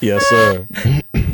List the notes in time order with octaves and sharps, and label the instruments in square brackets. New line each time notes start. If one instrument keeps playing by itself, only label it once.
[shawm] C#5